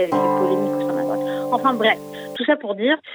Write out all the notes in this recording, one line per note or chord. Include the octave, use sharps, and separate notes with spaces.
D3 G3 C5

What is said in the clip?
avaient fait polémique au sein de la droite. Enfin bref, tout ça pour dire